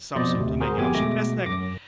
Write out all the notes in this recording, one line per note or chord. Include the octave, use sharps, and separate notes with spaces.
F2 B2 C5 D5 D#5
D2 C3
F#4 G#4 A#4 C5
G1 F2 B3 G4 G#5 D6
B2 G#3 A3 D6 A#6
F#2 D6 A#6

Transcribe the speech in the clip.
Samsung-tól mennyi aksit vesznek,